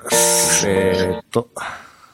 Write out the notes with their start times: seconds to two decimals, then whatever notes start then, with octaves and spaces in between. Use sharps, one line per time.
0.12 F3 A#4 D5
0.43 E2
0.76 A3 A#4 D5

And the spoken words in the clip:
えーっと、